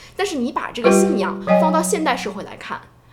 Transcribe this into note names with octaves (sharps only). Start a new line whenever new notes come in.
G3 F4 G4 B4 G5
F#3 C#5 D#5 G5 G#5